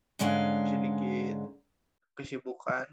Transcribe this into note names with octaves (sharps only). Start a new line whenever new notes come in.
G#2 D3 G#3 C#4 F5